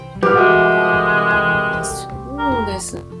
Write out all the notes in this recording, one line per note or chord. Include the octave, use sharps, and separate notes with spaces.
F3 G3 F#4 G4 B4 F6
G#3 F#4 A4 A#4 E5
A#4